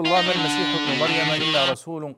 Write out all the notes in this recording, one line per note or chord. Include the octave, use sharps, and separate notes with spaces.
F4
D#4
F#3
D3
B2
D3
D#3
D#3
F3